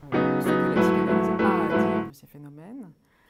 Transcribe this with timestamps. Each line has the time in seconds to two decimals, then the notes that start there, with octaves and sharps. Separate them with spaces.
0.12 C#3 F#3 B3 D#4
0.44 C#3 F#3 B3 D#4
0.75 G#2 F#3 A3 E4 B4
1.07 G#2 F#3 A3 E4 B4
1.39 G#2 F#3 A3 E4 B4
1.70 G#2 F#3 A3 E4 B4